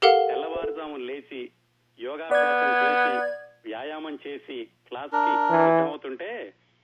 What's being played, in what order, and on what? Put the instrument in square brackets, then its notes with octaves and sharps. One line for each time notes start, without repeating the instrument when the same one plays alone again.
[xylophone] G4 A4 A#4 F5 F#5
[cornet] B3 [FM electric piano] D5 G#6
[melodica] D4 A#4
[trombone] E3